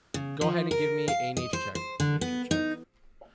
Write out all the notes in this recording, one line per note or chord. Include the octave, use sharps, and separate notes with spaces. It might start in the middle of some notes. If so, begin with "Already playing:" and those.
C#3
F3
A#4
F5
D#5
C5
C5
D3
B3
D#4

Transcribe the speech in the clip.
Go ahead and give me a nature check. A nature check.